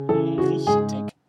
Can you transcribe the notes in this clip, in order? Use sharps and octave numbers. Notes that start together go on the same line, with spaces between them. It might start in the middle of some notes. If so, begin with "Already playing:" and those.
Already playing: C#3
E3 A4
C#3 F#4
G#2 G#4